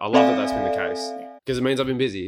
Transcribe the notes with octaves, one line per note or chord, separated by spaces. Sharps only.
C4 A4 D5 E5 F5 G#5